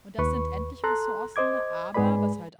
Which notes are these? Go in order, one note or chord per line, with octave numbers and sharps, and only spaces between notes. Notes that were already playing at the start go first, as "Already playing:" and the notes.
D#2 B4 C#6
A4 A#5 C6 F#6
C5 D#5 D6 G#6
G#2 G#3 G#4 B4 D5 B5